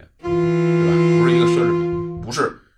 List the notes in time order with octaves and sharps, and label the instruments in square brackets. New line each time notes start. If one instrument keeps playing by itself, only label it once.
[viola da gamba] E3 [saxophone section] F4